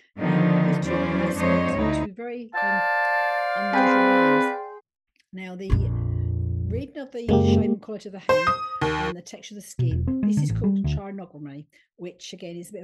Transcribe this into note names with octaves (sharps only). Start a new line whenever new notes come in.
D3 D#3 F3 B3 D#4
E2 E3 F#3 C#4 C5 D5
F2 G#3 D4 C5 C#5 D#5
D2 D3 D#4 E4
C5 D5 F5 A5
C4 G#4 B4 G5 C6
A#1 F2
F#2 C#3 G#3 A#3 G4
C5
D#6
D#2
B2
E1
C4
G#3
D3
A1
G3
D2